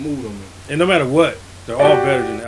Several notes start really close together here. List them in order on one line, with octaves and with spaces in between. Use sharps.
D5 F#4 G4